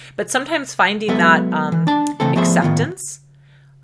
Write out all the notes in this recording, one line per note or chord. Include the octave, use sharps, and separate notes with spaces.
F#3 G#3 B3 A4 B4 E5
E3
D4 A5
C#3 E3 A3 C4 A4
F3 A3 B3 G#4 C5 E5
A2 D#3 B3 F4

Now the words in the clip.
But sometimes finding that um, acceptance